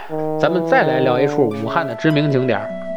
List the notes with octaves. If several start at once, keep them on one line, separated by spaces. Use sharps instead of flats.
D#3
E3
D#3
D3
C#3